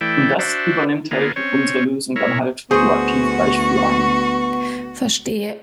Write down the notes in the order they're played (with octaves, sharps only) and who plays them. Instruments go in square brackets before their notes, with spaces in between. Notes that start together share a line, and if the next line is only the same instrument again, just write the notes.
[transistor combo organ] E3 A3 E4 D5 G5
D4 F#4 C5 E5
D3 A#3 B3 F4 G#4
C4 C#4 C#5
E4 A#4 C#5
[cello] D2 F#4 [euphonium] B3 [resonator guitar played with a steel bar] G#4 C5 [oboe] C#6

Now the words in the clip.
Und das übernimmt halt unsere Lösung dann halt proaktiv gleich für einen. Verstehe.